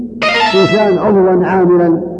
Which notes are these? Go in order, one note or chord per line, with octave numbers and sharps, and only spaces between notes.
D#5
F5
A#4
A5
E5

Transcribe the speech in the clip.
إنسان عضوا عاملا